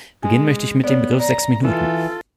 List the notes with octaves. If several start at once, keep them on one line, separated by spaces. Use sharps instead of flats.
G#3 G#5
B3 C#5 D5
D5 A#5
E3 F4 A4